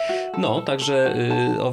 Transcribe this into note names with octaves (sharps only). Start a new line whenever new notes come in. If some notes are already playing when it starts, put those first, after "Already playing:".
Already playing: E5
F#4
A4
A4
A4
F#4
F#4 A5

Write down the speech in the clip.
No, także y, o